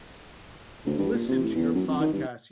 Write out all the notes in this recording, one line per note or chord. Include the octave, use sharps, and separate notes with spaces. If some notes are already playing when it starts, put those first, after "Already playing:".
D2
G2
A#2
C3
A2
E2
F#2
F2
D#3
G2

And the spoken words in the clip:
listen to your podcast?